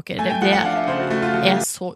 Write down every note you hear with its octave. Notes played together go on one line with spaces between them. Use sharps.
A3 G#5
G5
F3 F#5
F#5
D4 F5
E5
C#3 C5
F#4
A3 F#4
F4
F3 F#4
G4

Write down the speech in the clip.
dere, det, det er så